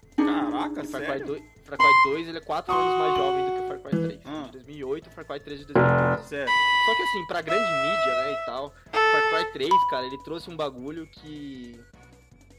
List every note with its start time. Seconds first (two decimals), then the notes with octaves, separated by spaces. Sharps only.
0.18 D4 D#4 G#4
1.80 B5 C6
2.69 F#4 C6 C#6 D#6
3.15 F#7
3.92 E3
5.76 F1
6.47 B5
7.49 E5
8.94 A4
9.71 B5